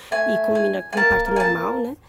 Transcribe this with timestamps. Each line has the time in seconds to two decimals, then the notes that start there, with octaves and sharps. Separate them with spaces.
0.12 A3 G#5
0.55 G#5
0.93 G#5
0.97 A#3 A5
1.26 A#3
1.36 G#5
1.40 A5
1.54 A#3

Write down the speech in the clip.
e combina com parto normal, né?